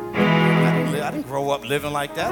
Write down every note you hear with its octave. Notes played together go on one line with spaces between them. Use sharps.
B2 E3 G#3